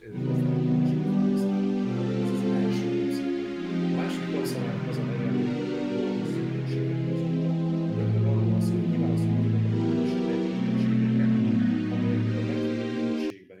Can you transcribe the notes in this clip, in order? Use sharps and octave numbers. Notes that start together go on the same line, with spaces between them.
C3 D#3 F#3 B3
G3 B3 D4 G4
B2 G3 C4 F4 A4
G#3 C#4 F4
F3 G#3 C4 D#4 G4
C3 D#3 G3 B3
G3 B3 D4 F#4 A#4
C3 E3 G#3
E3 G#3 C4
A2 F3 G#3
A2 E3 G#3 B3
F#3 B3 E4 G4 A#4
B2 F#3 A3 C4
A2 F#3 B3 D#4
A#3 D#4 G4 C5